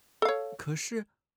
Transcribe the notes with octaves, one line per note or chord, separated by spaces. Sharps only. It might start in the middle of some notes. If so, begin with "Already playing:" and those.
A4 C#5 F5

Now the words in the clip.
可是